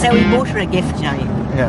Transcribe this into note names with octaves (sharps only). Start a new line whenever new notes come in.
F3 G#3